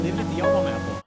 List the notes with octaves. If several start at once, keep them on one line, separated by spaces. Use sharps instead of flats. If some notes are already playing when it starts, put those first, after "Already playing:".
Already playing: F#1 F#2 E3
C#5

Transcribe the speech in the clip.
Det vill inte jag vara med på.